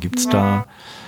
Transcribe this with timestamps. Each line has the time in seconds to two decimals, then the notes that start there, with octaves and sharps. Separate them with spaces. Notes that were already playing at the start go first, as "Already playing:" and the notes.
0.12 B3
0.27 A3
0.42 B3